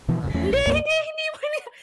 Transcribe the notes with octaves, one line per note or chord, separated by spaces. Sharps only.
B2 E3 F3
D1 G1 F2 C#3
E2 F3 A3 C#4
A#1
C#2 G2 A#3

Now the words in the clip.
Hindi, hindi, hindi na.